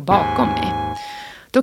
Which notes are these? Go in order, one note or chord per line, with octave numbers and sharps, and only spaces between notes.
D#2 G#2 G#5